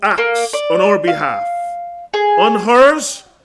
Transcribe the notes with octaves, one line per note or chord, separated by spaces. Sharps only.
A#3
D5
F5
G#4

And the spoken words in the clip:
acts on our behalf, on hers